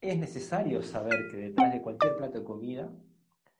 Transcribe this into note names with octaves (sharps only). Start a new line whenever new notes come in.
F6 B6 D#7
C4 F#5
D5 D6